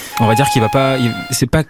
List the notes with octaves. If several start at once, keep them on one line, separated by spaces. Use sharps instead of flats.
G#5
F5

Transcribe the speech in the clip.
On va dire qu'il va pas. C'est pas.